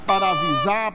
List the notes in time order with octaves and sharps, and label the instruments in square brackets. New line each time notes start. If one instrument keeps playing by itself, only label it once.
[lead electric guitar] D5